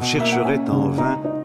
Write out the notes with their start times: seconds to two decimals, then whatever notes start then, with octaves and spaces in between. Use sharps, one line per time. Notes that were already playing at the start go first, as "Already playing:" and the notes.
Already playing: B2 F#5
0.18 A#3 E5
0.32 F#5
0.45 C#4 G#5
0.72 C#3
0.98 D#4 A#5
1.25 D#4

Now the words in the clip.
chercherait en vain